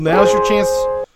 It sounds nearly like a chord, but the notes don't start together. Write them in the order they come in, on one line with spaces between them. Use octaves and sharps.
D5 G#4 C5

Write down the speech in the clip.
Now's your chance